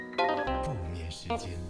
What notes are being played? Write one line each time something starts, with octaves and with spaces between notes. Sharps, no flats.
F4 G4 C5 F5 A5
D#4
D4
C4
A#3